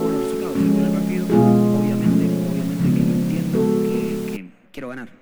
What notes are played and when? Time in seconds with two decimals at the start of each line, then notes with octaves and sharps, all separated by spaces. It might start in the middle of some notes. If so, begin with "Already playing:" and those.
Already playing: A3 C#4 F#4 A4
0.55 F3 G#3 C#4
1.30 B2 G#3 B3 F4 G#4
2.04 F3 A3 C#4
2.79 C#3 F3 G#3 B3 D4
3.53 G#3 B3 F#4 A4